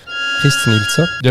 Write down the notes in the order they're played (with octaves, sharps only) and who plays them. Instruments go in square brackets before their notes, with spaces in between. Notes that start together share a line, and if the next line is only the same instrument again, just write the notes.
[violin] F6 G#6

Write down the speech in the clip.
Christian Ilzer. Ja,